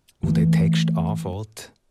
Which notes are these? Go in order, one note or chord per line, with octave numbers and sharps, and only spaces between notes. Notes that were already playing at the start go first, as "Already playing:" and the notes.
E3 A3